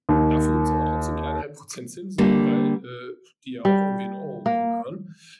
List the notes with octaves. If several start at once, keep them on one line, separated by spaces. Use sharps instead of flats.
D#2
D3 G3 A#3
G3
A#3